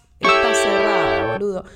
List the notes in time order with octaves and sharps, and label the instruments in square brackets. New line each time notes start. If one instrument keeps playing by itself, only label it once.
[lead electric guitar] E4 [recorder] G4 [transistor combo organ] A4 C#5 G5 [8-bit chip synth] C#6 E6